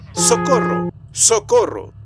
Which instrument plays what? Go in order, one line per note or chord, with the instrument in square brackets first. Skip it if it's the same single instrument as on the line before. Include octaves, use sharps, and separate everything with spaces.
[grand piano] F3 [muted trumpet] G#4
[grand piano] F3